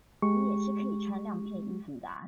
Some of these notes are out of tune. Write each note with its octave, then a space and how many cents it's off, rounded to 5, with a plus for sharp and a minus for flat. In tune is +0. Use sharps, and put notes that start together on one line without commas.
G#3 +10 G4 +0 C#6 +0